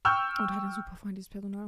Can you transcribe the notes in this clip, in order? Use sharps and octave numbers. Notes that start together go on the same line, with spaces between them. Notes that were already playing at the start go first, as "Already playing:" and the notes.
G5 C#6 E6 F6 G6